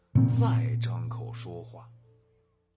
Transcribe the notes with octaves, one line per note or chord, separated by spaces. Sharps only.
A#2 C4